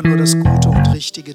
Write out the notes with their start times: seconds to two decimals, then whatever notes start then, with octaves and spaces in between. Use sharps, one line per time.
0.05 E3
0.45 E1
0.75 F#1